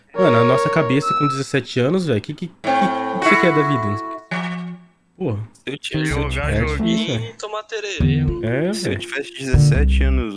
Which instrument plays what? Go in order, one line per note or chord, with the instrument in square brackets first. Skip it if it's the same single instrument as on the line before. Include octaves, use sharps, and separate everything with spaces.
[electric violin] A#4 C#5
E6
[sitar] A2 C4
E4 F#4
F3
[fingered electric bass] D#3
C2
C#2
A3
[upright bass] E2 D3
F4
A#2 D3
C2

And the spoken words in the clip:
Mano, a nossa cabeça com 17 anos, velho, o que, que, que, que, que você quer da vida? Porra, Se eu, É ti- se eu jogar é joguinho difícil, e tomar tererê, mano. é, Se eu velho. tivesse 17 anos